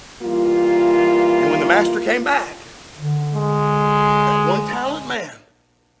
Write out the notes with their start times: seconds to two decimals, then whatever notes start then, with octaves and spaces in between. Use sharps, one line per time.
0.22 E3 G3 A#3 F4
2.97 D3
3.34 G#3